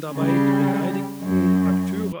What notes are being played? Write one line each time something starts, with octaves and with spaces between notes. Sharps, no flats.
C#3 G3
F#2